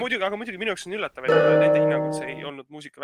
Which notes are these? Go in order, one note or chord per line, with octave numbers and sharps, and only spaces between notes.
D#3 F#3 A#4 C5 D5 G#5